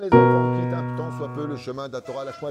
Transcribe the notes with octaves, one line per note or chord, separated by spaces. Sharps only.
B2 A#4